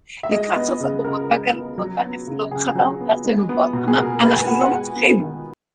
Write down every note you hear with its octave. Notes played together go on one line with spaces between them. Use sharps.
E5
G#3 D#5
B3
C#3
C#3 A#4
G#3
B3
F#3
B3
C#3
C#3 G#4
F#3
B3
G#3
B3
B2
G#4
B2 A#4
G#3 B4
G#5
B3 F#5
F#5
G#3 G#5
B3
D#3